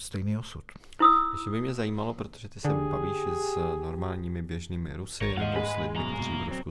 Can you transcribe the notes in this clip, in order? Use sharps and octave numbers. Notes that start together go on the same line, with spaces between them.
E4 D#6 E6
D3 G4 G#4
G#1 A#4 C#5
G#2 C5 D#5 F5 F#5
G#3 B4
F#2 B2 A#3 A#5
C2 B2
F#3 C4